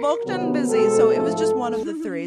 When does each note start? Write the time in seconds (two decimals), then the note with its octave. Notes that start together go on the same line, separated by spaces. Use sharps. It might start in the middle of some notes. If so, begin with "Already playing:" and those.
Already playing: A#4
0.24 C3 D#3 F#3 B3
0.68 B2 G#3 C4 A4
1.13 G#2 F3 A3 A4